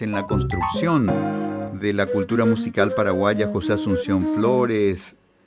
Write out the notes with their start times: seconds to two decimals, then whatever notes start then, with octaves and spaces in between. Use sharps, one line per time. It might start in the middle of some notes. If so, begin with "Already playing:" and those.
0.13 D#5 B5
0.29 C2 C3 F#4 E6
0.49 C#2 F#2 G5 B6
0.60 G5 A5 A#5 C6 C#6 D#6
0.74 G#3 C5 C#5
0.88 B5 F6
1.08 G#2 D#3 C#4 F4
2.07 B4
2.29 A#3
2.42 A#4
2.56 A#3
2.77 G4
2.89 C5
3.32 G#3
3.62 D#4
3.88 B4
4.05 D4
4.19 D#4
4.43 G#3